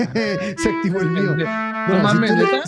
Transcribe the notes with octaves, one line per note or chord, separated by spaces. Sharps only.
C#5
E4
F#4
A3
A3
G#3
G#5
G4